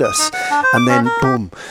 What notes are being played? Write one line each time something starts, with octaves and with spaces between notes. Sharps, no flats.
D#6
D#4
F#5
D4
C5
D6
C#4
A#4
G4